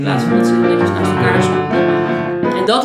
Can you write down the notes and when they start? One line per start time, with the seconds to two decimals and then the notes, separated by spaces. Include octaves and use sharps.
0.10 A#2
0.28 F3 A#3 D4
0.46 A#2
0.62 F3 A#3 D4
0.81 G2
1.00 D3 F#3
1.17 G2
1.35 D3 F#3
1.53 D3
1.70 F3 A3
1.88 D3
2.06 F3 A3
2.24 F3
2.43 G#3 B3